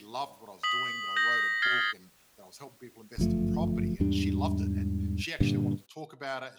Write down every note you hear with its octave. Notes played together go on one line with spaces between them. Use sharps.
D#6 B6 F#7
G6 A#6 F#7
F6 G#6 A6 C7 G7
G1 F#2 F3 A3
E2 G#2 G3 D4
G2 A#2 D3